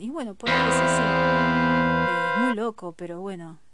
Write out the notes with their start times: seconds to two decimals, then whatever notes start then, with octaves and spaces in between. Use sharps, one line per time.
0.47 E2 B3 C4 B4 C5 F5